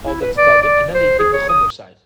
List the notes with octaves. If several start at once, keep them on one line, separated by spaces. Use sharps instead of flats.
E4
B4
D5
D5
C5
G#4
C#5
D#6